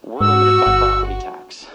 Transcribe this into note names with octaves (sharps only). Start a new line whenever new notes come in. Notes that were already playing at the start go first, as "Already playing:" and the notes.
G#2 F#4 E6
G1